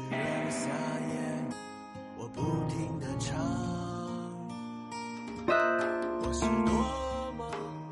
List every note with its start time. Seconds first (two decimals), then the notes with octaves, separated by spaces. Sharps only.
0.11 A#3 B3 D#4 G4 E5
2.35 G#1 F2 B2 D3 D#3 F3
3.05 A#1 E2 A#2 C#3 C#4
5.48 F4 C5 D#5 E5 D#6 F#6
6.42 A3 A#3 F4